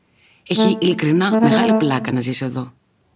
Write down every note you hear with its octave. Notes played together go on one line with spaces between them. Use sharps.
A3
A3
A#3
A3
A#3
A3